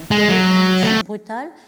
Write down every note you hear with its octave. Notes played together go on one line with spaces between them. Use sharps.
G#3
F#3
A3